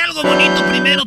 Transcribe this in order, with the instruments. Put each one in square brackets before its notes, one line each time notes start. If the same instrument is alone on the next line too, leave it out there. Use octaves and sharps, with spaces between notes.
[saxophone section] E2 E3 [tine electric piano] F#3 B5 [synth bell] D4 C#5 D5 [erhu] G6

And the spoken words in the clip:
algo bonito primero